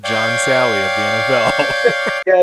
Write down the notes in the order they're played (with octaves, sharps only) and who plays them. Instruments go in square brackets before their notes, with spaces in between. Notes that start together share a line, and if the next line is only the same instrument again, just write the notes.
[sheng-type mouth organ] C#5 D5 F5 G5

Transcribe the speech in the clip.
John Salley of the NFL? Yeah,